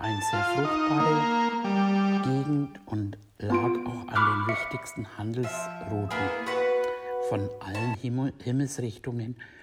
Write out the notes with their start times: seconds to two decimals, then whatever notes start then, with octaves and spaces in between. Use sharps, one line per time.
0.04 A5
0.33 F4
0.65 D#4
1.00 A#3
1.64 G3
3.50 B3 F4 D7
4.15 B5 C#6 D6 F6 F#6
4.49 E5 C#7
5.43 F3 E5
6.11 A#3 B3 E4 G#4
6.46 F#4 B4 F#5
7.74 C#4 A5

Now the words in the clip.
eine sehr fruchtbare Gegend und lag auch an den wichtigsten Handelsrouten von allen Himmelsrichtungen